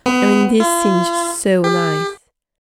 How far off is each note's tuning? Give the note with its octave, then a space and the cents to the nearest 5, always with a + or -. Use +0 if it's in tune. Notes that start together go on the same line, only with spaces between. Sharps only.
B3 +25
F4 -40
G4 +30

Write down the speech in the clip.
I mean this scene is just so nice.